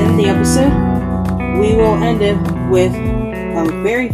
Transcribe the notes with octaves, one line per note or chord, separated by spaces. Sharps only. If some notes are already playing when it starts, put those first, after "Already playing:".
Already playing: F#2 E3
B3
F#2
F#2
B3
E3
F#2
B2
A3
F#3
F#3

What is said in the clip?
end the episode, we will end it with a very